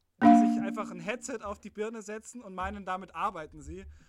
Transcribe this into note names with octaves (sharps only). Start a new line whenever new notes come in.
A#3 D4 F5